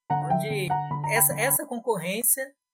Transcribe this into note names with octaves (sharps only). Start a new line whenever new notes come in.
D3 F#5 A#5
F#5
E5 G5
D3
F#5 A#5
D3 B5
A#5
G5 B5
D3